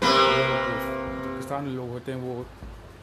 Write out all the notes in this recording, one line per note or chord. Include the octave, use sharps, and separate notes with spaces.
C3 A#3 B4